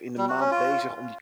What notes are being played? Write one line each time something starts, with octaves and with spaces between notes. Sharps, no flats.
G3
F#4
C#4
F4